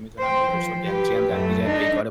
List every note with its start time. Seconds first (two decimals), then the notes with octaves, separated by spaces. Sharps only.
0.18 C5 G5
0.50 F3
0.84 G4 B4
1.29 F#2 A3
1.65 D4 D#4